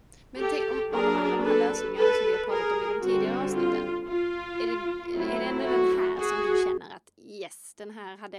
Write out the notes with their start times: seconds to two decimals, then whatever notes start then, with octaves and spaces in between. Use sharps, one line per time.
0.38 G4 A4
0.91 F#3 A#3 D4 G#4 A#4
1.43 A4 B4
1.96 A4 B4
2.49 G#4 A#4
3.01 D3 G3 C4 F#4
3.55 F4
4.07 F4
5.13 F#3 A3 C4 E4
5.66 F#4
6.18 F#4 G#4